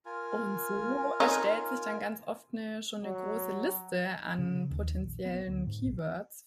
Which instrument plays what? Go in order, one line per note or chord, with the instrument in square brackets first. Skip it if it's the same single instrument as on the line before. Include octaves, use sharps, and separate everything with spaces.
[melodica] F4 A#4 G#5
[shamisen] C#4 D#4
[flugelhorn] F#3
[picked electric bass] C#3
D#2
A#1
B3
D2
G#2
A#1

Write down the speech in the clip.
Und so erstellt sich dann ganz oft eine, schon eine große Liste an potenziellen Keywords